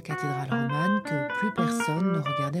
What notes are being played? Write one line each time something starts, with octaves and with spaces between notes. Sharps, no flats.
F#4
A#3
C5
D4
B4
A#3
A#4
G3
D5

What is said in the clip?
cathédrale romane que plus personne ne regardait